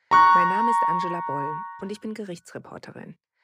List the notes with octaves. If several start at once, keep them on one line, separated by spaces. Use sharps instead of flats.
A#5 C#6 F#6